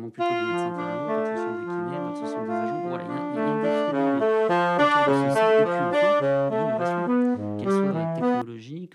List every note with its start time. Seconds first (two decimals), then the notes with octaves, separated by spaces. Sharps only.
0.19 F4
0.49 F3
0.77 D4
1.06 A3
1.35 F4
1.63 F3
1.91 D4
2.21 A3
2.49 F4
2.78 F3
3.06 D4
3.34 A3
3.63 D4
3.92 C#3
4.20 A3
4.49 F3
4.78 D4
5.07 C#3
5.35 A3
5.64 F3
5.92 D4
6.21 C#3
6.50 A3
6.78 F3
7.07 B3
7.36 G#2
7.64 G3
7.93 E3
8.21 B3